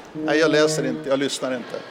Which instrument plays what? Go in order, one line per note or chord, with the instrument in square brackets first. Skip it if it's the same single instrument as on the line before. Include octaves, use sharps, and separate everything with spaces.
[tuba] D#3